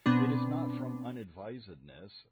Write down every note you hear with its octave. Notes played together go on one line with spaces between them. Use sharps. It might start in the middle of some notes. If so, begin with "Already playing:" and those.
B2 B3 C4 D4